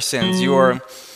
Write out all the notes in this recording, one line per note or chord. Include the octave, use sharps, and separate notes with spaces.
F#3